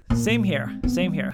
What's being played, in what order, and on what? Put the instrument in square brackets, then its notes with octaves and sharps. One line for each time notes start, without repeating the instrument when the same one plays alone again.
[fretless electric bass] A#2 [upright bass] A#3
[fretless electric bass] A#2
G#3
C4
[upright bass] B3 [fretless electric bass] C4
[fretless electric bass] G3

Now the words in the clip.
Same here. Same here.